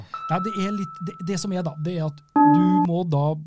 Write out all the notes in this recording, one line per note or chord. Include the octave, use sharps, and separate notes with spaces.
E6
D4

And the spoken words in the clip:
da. Nei, det, er litt, det, det, som er da, det er at du må da